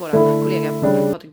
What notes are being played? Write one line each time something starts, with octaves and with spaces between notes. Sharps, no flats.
D3 A3 E4
C#3 G3 D4